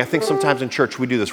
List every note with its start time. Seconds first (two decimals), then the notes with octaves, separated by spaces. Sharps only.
0.14 A4
0.20 A3
0.27 G4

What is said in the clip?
I think sometimes in church we do this.